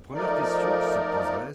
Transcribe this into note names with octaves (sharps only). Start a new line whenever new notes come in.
F3 A3 D#4 A#4 D5